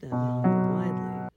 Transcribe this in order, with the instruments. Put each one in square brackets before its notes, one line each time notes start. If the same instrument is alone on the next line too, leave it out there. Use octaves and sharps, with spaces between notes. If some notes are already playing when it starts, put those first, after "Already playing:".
[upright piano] B2
F#3